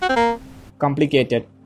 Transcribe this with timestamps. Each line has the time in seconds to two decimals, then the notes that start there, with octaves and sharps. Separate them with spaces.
0.02 F#4
0.09 C4
0.16 A#3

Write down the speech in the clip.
complicated.